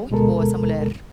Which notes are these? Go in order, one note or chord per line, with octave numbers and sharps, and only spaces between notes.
D2 B2 G#3 A4 A#4